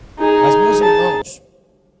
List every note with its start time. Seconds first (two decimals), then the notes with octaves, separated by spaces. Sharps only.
0.19 D#4 G#4
0.83 A5